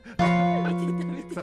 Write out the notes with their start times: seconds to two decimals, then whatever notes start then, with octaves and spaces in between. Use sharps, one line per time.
0.19 F3 F4 B4 C#5